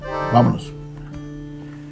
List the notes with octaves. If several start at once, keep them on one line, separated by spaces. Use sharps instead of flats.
D#4 G4 A4 C5 D5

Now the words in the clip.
vámonos.